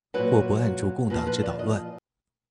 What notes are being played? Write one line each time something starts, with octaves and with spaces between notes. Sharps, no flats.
A#2 F#3 B4
A#2 F3 B4
B4
D5
D#5